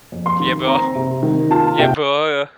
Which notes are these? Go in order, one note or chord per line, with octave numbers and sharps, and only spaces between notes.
F2
C6
D#3
C4 A#5
C3
D#3
F4 A5
C3 G5